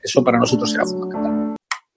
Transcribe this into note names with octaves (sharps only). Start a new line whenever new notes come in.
F#3
A3 D4
F#3
A3 D4